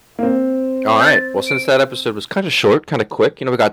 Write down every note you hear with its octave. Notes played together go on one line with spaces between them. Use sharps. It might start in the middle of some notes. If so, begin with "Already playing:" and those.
A#3
C4
G6
A6
D7